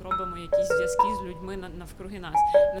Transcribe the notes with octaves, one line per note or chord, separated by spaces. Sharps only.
E6
D5
B4
B5
G#5
D5